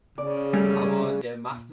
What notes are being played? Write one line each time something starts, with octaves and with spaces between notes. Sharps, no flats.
C#3 D5
G3 A3 C#4